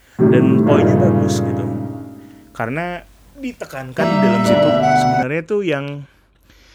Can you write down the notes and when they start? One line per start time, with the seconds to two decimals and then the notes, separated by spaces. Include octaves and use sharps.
0.19 A2 C3 D#3 G3 A3
0.66 G2 A#2 C#3 G#3 A3 D#4
3.98 G3 A#3 D#4 E5
4.44 D2 B2 D5
4.81 F#5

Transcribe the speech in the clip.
Dan poinnya bagus gitu. Karena ditekankan di dalam situ sebenarnya tuh yang